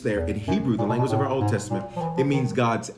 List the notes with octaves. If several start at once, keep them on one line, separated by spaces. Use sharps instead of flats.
E2
F#2
A#2
B2
B2
A2
G#2
A#2
F3
E3
F3
D#3